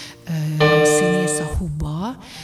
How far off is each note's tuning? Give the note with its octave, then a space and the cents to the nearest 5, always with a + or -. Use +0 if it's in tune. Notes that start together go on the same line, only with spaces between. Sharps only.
D3 +45 D5 +20